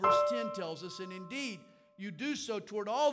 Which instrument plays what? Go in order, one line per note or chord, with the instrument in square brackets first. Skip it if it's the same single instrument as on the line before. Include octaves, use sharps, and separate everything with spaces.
[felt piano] D5 C6 E6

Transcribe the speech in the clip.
verse 10 tells us, and indeed, you do so toward all